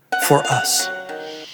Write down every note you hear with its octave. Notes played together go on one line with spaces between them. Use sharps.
F#5
F3 F5
F5
C3 F#5
F#3
D#3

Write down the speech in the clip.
for us.